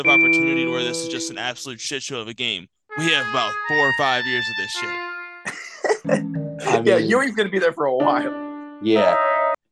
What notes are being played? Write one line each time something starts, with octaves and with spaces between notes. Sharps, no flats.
E3 D7
G#4
A#5
A5
F4
D#3 E3 G#3 C#4 D4
D#3 D5
D4
D#4 C#5 E5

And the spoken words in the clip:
of opportunity to where this is just an absolute shit show of a game. We have about four or five years of this shit. I yeah, mean- Ewing's gonna be there for a while. yeah.